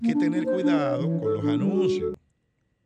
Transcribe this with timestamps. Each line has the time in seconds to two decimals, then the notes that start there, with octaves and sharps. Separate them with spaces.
0.01 A#3
0.14 D4
0.33 D#4
0.46 C5
0.62 D4
0.80 C#5
0.98 E3
1.23 A4
1.42 D4
1.59 G3
1.73 F#4
2.00 A4